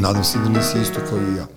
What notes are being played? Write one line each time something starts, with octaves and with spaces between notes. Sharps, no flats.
E2
B2
D#3 E5
F#3
D#3
F#3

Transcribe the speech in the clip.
Nadam se da nisi isto kao i ja.